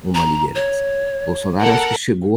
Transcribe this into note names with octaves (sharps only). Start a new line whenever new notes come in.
A#5
C#5
A4 A#4 F#5